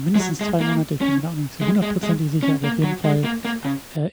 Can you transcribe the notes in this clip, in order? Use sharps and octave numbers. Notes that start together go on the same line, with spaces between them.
G#3
F#3
G#3
A#3
C#4
G#3
G#3
G#3
C#4
A#3
F#3
G#3
A#3
A#3
C#3